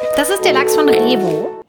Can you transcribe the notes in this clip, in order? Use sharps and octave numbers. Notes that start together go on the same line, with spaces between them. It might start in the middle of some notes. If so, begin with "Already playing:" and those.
Already playing: B4 D#5
B2 G#3 D#4 F#4 A4
G#2 E3 A3 D#4 F#4 A4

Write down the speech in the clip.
Das ist der Lachs von Revo,